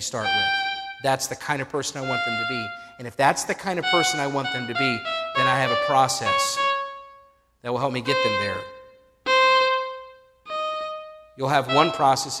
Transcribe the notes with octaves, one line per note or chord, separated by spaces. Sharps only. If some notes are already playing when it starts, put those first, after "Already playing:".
G5
F5
F#5
F#5
F5
E5
C#5
D5
C#5
C#5
C5
C5
D#5
E5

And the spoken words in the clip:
start with. That's the kind of person I want them to be. And if that's the kind of person I want them to be, then I have a process that will help me get them there. You'll have one process